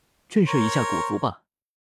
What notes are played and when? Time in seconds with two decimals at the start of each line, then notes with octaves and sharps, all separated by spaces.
0.47 A#4 C5 C#5